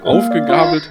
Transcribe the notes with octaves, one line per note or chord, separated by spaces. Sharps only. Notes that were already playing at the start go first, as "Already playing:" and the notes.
A#3 F5
D5
F4 F5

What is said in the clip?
aufgegabelt